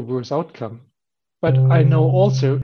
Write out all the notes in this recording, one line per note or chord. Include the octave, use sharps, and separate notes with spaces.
C3